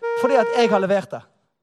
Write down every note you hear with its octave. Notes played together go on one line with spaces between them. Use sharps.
A#4